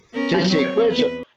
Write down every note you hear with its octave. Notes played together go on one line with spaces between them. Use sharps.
B3 C#4 A#4
F#3 C4 C#5
E2 B4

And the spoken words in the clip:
Sì, sì, questo...